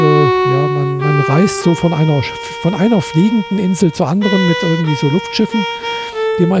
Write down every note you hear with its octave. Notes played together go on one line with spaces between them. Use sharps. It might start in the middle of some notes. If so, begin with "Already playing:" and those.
Already playing: F#4
G4
A#4
B4
A#4
A#4
A#4
A4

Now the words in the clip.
äh, ja, man, man reist so von einer, von einer fliegenden Insel zur anderen mit irgendwie so Luftschiffen die man